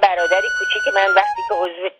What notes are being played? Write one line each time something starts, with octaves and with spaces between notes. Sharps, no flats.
F#6
F6
G#5
A#5
G#5